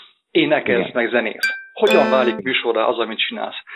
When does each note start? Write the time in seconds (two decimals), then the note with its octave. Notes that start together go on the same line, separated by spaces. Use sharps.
1.43 G6 D7
1.87 A3 C5 D#7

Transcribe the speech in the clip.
Énekelsz, meg zenész. Hogyan válik műsorra az, amit csinálsz?